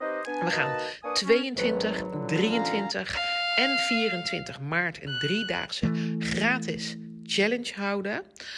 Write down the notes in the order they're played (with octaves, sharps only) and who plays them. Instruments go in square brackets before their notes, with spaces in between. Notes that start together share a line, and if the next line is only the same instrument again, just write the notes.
[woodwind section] C4 D#4 G4 B4 C5 D#5
B3 D4 G#5
A#3 D#4 F#4 B4 D#5 A5
A#3 D4 B4 G#5 C#6 D#6
C#4
[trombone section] G#1 [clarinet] F#3 [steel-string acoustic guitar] B4 C#5 D#5
[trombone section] A1 D3 F3
[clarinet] C#4 [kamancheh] F5 A#5
[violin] F5
F#6
[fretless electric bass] E3 A3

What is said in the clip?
We gaan 22, 23 en 24 maart een driedaagse gratis challenge houden.